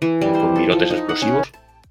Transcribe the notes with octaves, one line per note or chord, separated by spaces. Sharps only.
E3
G3
C5
A4
F3
D#4
F#5
C#4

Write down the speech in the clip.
eh, con virotes explosivos,